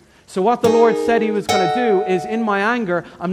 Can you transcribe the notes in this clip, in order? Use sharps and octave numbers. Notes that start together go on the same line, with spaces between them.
D#4 G#4 A#4
A4 D#5 F#5 G5